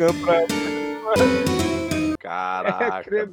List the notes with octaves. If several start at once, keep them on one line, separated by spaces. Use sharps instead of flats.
D4
D4 A4 A#4
C4 C#4 A4 B4
F#4
E4 C5
D#4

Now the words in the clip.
o scan pra. Caraca, Cremosa.